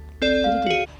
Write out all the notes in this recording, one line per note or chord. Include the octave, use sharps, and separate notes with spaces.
C4 A4 D5
F5
F#4 G#4